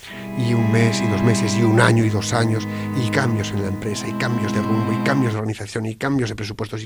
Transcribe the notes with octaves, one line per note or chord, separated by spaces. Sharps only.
B2 G3 C4 E4 G#4
G#2 D#3 G#3 B3
B2 G#3 C4 E4